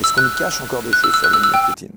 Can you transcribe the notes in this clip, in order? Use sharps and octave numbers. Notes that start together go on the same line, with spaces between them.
E6
F#6
F#6
E6
E6
F#6
E6
E6
G5